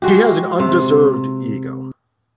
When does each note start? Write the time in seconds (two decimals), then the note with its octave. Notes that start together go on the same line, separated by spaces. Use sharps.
0.02 G#3 F#4 G4
0.59 C3